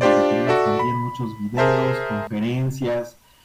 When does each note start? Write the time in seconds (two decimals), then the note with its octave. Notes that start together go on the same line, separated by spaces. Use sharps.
0.01 D4 F4 G4 C5 D5
0.47 F#4 A4 D5 E5
0.79 B5
1.57 G#4 A#4 C5 E5 A5